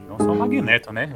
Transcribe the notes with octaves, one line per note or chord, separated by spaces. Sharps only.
G#2 G#4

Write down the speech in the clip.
Não só o Magneto, né?